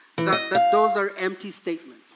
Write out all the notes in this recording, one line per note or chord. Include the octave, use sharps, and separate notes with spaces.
E3
D#5
F5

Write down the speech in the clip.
that, that those are empty statements.